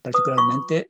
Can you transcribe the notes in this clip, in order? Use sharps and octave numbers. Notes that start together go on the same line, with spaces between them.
B4 D#6
F4 C#6